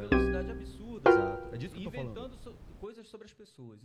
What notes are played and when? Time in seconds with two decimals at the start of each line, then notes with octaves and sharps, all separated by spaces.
0.12 B1 C4 G4 G#6 D#7
1.06 F4 F#4 A#4 B4 G5 F6